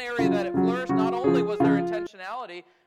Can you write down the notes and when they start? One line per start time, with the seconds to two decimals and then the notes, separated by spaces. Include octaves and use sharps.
0.18 C#3 F#3 F4
0.54 C#3 F#3
0.89 C#3 F#3 F#4
1.24 C#3 F3 G#4
1.60 C#3 F3 F4